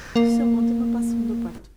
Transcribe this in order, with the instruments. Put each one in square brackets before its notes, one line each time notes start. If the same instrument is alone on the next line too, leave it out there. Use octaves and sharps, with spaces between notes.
[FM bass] A#3